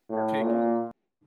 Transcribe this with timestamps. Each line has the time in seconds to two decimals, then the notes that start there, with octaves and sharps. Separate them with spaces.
0.10 A2
0.43 A#2